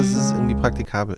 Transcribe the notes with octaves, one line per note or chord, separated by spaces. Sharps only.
C#3 G#3
C#2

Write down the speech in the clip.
es ist irgendwie praktikabel.